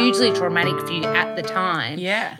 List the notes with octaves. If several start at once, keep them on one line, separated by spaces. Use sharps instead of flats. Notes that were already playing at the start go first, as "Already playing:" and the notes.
Already playing: G3 G4
A2
D3
A3
A3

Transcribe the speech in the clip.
hugely traumatic for you at the time Yeah.